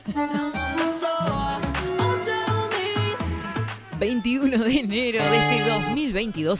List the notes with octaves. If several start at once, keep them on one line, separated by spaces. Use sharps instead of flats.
D4
D4
G5
E4
F3
F#4 F5
D3 G#4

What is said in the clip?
Down on the floor. Oh, tell me. 21 de enero de este 2022